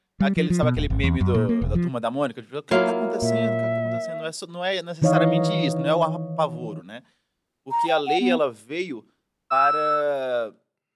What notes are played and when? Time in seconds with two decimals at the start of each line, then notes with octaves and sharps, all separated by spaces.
0.20 G3
0.37 F3
0.50 F3
0.63 B2
0.77 D#1
0.90 G#1
1.04 E2
1.21 F#2
1.34 A#2
1.49 A#3
1.62 E1
1.75 F3
2.71 F#3 A#3 E4 F4 F5
3.22 A#2 E5
5.02 D#3 E3 D#4 C#5 D#5 F5
7.71 A#5
7.88 G5
8.06 F#5
8.20 B3
9.50 E6